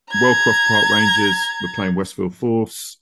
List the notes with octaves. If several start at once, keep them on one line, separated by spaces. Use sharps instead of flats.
A#5 G#6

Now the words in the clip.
Wellcroft Park Rangers were playing Westfield Fourths.